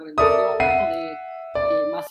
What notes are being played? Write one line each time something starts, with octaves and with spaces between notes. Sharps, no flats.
A4 A#4 D5 E5 D#6
E5 F#5 C7 D#7
D5